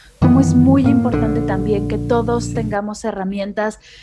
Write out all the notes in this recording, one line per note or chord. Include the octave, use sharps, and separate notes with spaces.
F#2 D#3 E3 B3
A2 A#3
A#1 D3